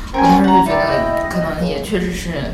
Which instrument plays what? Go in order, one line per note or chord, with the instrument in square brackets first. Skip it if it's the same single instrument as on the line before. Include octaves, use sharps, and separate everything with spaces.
[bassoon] C4 [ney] C#4 [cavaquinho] A#4 G5 G#5
[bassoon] F#4 [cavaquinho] F#5 A#5
[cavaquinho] D#4 G4 [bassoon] E4 [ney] D5
[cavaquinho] F#4 G5 [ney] D#5
[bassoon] C#2